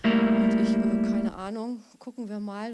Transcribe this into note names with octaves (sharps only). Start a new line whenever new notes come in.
G3 A3 A#3 E4 A#4